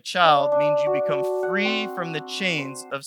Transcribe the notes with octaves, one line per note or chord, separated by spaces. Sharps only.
D4
D4
F#4
F#5
C4
C5